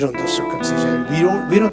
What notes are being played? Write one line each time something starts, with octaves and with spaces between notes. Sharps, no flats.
D3 F3 E4
C3 E3 B3
E3 G3 B3
E4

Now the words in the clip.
don't do circumcision. We don't we don't